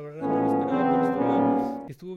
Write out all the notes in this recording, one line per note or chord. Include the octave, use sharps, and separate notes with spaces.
A1 A2 F3 G#3 B3 C#4
E2 C#3 F#3 B3 C4
B1 A#2 G3 A#3 B3 C#4